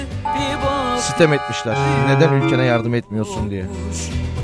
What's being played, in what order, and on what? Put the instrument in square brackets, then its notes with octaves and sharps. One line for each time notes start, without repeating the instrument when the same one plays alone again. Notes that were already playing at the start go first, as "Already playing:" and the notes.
[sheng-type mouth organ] G#4 D5 F#5 [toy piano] A5
[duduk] C#3 [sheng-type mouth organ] G5 G#5
[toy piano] E4 [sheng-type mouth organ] F5 D6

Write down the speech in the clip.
bir bak sitem etmişler. Neden ülkene yardım etmiyorsun diye.